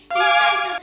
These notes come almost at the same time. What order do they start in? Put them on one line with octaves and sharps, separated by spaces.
F5 D6 G#5